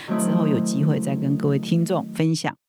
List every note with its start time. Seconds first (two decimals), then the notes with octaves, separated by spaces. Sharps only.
0.07 D#3 F#3 A3 C4 D#4 E4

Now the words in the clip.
之后有机会再跟各位听众分享。